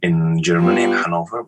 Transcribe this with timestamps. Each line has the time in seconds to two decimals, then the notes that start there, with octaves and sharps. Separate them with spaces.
0.57 G3 B3 F4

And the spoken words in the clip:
in Germany in Hanover